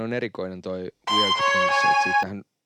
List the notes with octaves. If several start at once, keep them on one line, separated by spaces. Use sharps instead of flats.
C6
C#5
G#5